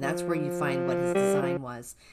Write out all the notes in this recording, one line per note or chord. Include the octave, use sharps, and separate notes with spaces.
F3
G3
F3